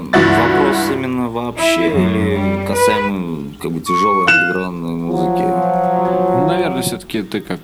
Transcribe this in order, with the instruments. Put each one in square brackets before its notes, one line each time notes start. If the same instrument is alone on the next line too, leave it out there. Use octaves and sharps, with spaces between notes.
[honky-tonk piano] C#2 G2 E3 F#4 E5 A6
[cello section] E4
F#2
G3
B4
[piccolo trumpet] C#6
[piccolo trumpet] F5 [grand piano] F#6 E7
[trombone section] F3 F#3